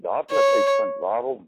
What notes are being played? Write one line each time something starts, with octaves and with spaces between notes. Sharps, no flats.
C#5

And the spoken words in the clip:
dadelik uitvind waarom